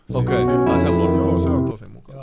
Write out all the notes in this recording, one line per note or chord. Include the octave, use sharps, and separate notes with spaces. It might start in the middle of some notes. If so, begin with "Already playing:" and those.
B1
B2 F#4
C#4
F2 E4
F2
D#3
F2
C3